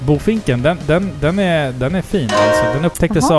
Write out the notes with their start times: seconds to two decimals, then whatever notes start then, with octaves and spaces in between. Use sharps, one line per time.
2.29 F#4
2.32 D#4
2.34 C5
2.37 A#4